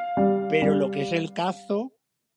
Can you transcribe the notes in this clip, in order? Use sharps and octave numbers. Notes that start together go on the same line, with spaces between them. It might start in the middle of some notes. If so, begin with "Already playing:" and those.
Already playing: F5
G3
G3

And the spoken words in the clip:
pero lo que es el cazo